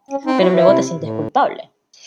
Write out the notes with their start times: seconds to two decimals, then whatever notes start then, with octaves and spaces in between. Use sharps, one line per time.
0.11 C#4
0.25 C4 D#4
0.39 F#3 E4
0.53 E3 E4
0.69 C3
0.97 A2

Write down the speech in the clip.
pero luego te sientes culpable.